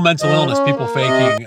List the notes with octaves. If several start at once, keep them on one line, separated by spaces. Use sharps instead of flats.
F3 D#5
C#4
A#3
C3 D#5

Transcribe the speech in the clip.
mental illness. People faking